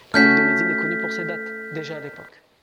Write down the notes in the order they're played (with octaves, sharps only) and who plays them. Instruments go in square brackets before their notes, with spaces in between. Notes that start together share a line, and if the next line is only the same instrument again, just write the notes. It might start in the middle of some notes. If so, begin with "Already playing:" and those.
[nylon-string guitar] A3 C#4 F#4 [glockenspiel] F6 G6 B6